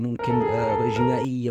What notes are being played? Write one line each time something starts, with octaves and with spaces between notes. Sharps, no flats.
A#4
A4
G#4
A#4
A4
A#4